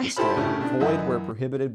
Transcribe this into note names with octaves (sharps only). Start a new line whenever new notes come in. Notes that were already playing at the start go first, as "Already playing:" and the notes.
E4 G4 A4 C5 B5
A2 C#3 A3 E4 G4
D4
F#2 E3 D#5 E5